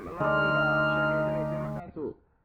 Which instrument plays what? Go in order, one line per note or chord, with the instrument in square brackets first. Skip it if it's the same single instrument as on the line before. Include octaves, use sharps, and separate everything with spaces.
[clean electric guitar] D2 [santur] G#3 D4 [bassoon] D#4 [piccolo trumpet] F6